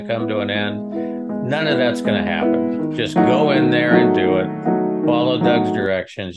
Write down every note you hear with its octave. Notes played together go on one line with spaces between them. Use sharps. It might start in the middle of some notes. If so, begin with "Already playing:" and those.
Already playing: G#3
B3 E4
G#3
B3 E4
G#3
B3 E4
G#3
B3 E4
D#3
F#3 A3 D#4 F#4
D#3
F#3 A3 D#4 F#4
D#3
F#3 A3 D#4 F#4
D#3
F#3 A3 D#4 F#4